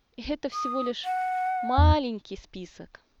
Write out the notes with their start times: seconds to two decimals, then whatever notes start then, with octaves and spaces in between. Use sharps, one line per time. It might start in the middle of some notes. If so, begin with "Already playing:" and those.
0.53 D#6
1.05 F#5
1.78 E2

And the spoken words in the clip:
И это всего лишь маленький список,